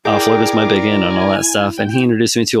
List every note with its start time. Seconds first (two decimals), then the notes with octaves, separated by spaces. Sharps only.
0.05 E4 G#4 A#4 D5 G5 D6
1.10 G#5
1.78 G5